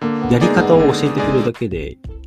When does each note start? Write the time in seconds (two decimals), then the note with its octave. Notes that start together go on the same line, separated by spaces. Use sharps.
0.01 D3 A#3
0.21 B3
0.41 G#3 A#3 D#4 G#4 D5
0.61 B3
0.79 D3 B3
1.18 G#3 D#4 G#4 D5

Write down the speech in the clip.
やり方を教えてくれるだけで、